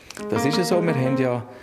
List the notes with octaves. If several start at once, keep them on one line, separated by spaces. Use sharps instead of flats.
G#3
A#3
A#3
G#3
A#3
C4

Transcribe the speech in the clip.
Das ist ja so. Wir haben ja